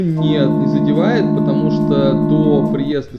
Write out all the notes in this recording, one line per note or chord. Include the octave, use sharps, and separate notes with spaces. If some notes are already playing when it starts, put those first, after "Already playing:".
D#3 G#3 A3 D4 F4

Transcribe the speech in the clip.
нет, не задевает, потому что до приезда